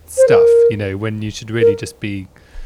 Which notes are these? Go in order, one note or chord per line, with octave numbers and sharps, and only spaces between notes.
C5
A#4
A#4